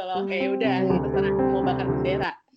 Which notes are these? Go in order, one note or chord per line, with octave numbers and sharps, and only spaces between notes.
G3
C4
C3
D2
G3
C4
C3
D2